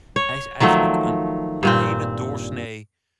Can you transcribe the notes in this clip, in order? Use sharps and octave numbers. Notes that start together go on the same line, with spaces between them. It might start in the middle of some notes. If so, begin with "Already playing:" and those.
C#5
D#3 F3 F#3 A3
G2 A#2 C4